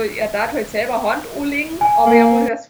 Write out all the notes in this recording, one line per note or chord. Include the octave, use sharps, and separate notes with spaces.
G#5
A#3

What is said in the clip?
er darf halt selber Hand anlegen, aber er muss erst